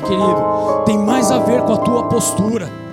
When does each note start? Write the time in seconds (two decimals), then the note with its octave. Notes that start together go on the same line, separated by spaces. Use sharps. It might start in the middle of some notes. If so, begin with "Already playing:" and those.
0.02 D#4 C5
0.21 G#3 A4
0.67 C#5 D5
1.08 D#3 D4 E4 G4
1.82 C6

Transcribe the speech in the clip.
querido, tem mais a ver com a tua postura